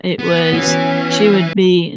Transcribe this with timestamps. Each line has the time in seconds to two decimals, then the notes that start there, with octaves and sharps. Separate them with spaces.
0.19 B3
0.53 E3 B3 C#4 F#4